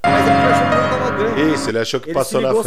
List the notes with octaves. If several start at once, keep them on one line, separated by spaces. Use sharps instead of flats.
G#1 F#2 C#3 F5
F5
D#5
F5
D#5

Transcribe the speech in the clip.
mas é porque ele achou que o jogo tava ganho. Isso, ele achou que ele passou na frente.